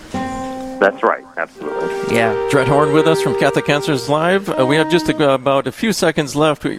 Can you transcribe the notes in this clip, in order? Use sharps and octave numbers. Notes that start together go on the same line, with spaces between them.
C4
G4 A#4
D#4